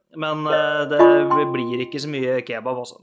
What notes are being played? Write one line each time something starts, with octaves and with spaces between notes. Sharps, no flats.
A#4 C#5 D#5 D#6
F4 D#5 G#5 B5 C#6 D#6
G5 C6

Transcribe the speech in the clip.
Men eh, det blir ikke så mye kebab, altså.